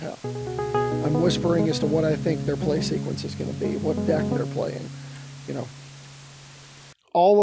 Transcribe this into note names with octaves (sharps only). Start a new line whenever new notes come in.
B2 G#4
G#4
C#2
F#4
C#2 G#4
B2 G#4
B2 D#4
B3
C#2
B3
C#2 G#3
B2 F#3
C#3 G#3
B3
C#2
G#3
C#2
C#3
C#3
C#2
C#2 F#3
C#3 G#3
C#3
F#2
F#2
C#3
C#3 G#3
F#2
B3
F#2 G#3
F#3
C#3
G#3
C#3 B3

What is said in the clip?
have. I'm whispering as to what I think their play sequence is going to be, what deck they're playing, you know, all